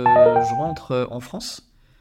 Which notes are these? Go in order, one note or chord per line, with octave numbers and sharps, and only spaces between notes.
A5
D#5
A#4
G5